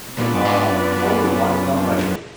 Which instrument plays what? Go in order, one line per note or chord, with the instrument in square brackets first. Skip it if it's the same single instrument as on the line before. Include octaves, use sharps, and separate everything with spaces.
[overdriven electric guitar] A#2 [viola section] B3 D4 F4 B4 D5
[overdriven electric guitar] F#2
G#2
F#2
F#2
[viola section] F3 B3 D4 F4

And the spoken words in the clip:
uh, only one company